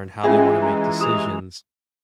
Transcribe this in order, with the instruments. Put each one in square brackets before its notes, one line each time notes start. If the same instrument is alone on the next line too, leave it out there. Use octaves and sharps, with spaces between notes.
[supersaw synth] E3 G#3 [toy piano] C#4 F4 E5 [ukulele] G#4
[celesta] A#5
[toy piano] G4 A#5 E6 [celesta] D#6 F7